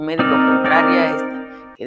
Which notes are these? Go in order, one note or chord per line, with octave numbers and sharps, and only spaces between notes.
C4 D#4 A#4 D5
C4 D#4 A#4 D5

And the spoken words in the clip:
Médico contraria a esta que